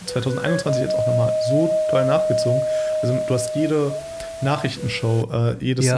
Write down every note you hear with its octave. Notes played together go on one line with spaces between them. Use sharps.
B4
B4
C#5
D#5
D#5
D#5
E5
B4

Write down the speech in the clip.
2021 jetzt auch nochmal so doll nachgezogen. Also du hast jede Nachrichtenshow, äh, jedes ja.